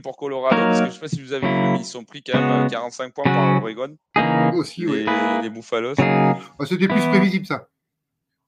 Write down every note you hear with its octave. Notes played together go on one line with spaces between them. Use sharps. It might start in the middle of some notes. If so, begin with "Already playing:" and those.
F#3 A#3 D#4 A#4 C#5
C#3 F#3 A#3 E4
C#3 G#3 B3 F#4
C#3 F#3 C#4 F#4
C#3 E3 A#3 D#4 G#4
A#3 E4 G#4 B4
C#3 F#3 A#3 D#4 G#4
E3 B3 E4